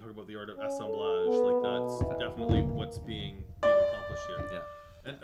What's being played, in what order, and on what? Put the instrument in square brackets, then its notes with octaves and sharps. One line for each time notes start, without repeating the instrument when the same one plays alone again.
[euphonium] C#4
A4
B3
B2
E3
A#3
[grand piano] D5